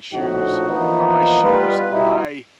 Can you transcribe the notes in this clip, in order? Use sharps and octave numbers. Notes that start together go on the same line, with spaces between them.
A#1 A2 D3 F3 D#4 F#4
E3 F3 A#3 B3 D#4
G3 B3 F4 B4
B2 G3 D#4 E4